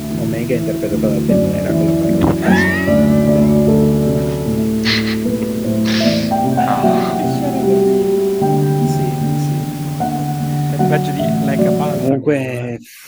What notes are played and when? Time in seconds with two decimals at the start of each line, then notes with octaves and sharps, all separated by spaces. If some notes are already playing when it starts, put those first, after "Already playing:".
Already playing: D2 E5
0.11 E3
0.50 E3
0.90 D2
1.29 F#2 D5
1.69 E3
2.08 F#2
2.48 F#2
2.87 D2 D5
3.27 D2 D5
3.67 D2 A4
4.06 C3
4.46 A2
4.85 A2
5.25 B1 B4
5.64 A2 C5
6.00 E5
6.04 E2 D5
6.31 G5
6.44 C3
6.57 F#5
6.83 F#3 E5
7.23 C3
7.63 G3
8.02 G3
8.41 D3 G5
8.81 E2
9.21 D3
9.60 D3
10.00 D3 F#5
10.40 D3
10.79 F#3 F#5
11.19 A1 E5
11.58 F#3 D5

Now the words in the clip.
Omega interpretata da Temuera con la parrucca, assolutamente. Ah, Che scena terribile. Sì, sì, molto. Sarebbe peggio di Like a Banda. Comunque,